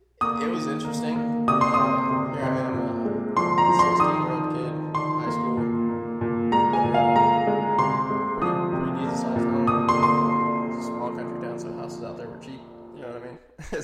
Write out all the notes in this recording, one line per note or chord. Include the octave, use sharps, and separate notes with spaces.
A#3 D#6
D#3
A#3
A#3
C3 D#6
C6
D#6
C3
C3
C3
A#2
G#3
F3 C6
A#5
F3
C6
D#3 D#6
D#3
D#3
D#3 C6
A#3
A#2
A#3
A#2
G#3 A#5
G#5
A#2
F5
G#3 A#5
G#3
C3 C6
G#3
F3 D#6
C3
A#3
A#2
A#2 D#6
C6
A#3 C6